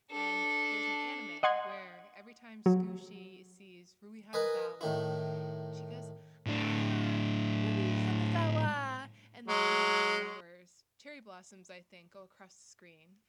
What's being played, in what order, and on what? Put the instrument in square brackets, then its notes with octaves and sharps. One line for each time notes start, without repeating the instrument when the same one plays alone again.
[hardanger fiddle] D4 A4
[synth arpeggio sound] D#5 F#5 C6 G#6
F#3
[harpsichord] A#4 B4 D#5 G#5
A2 D#3 E4
[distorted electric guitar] A2 D4
[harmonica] F#3 G#3